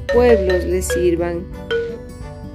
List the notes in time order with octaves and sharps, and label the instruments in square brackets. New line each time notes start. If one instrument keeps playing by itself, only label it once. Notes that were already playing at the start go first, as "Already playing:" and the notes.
[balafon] C#5
D5
C#5
B4
A#4